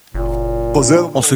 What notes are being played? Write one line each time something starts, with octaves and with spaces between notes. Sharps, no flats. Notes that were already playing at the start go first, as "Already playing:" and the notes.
F#1 A#2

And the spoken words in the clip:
En ce